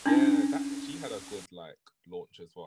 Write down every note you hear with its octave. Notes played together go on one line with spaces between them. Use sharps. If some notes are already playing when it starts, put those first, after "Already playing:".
C#4 D4 E4